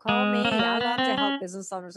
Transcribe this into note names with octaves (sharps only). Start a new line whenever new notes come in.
G#3
A#3
A3
A#3
B3
C4
C#4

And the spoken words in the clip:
Call me. I love to help business owners.